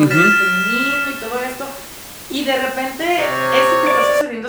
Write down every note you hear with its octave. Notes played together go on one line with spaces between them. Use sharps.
F6 A6 B6 E7
C3 C#5
D5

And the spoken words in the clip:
uh -huh. el feminismo y todo esto. Y de repente, esto que está sucediendo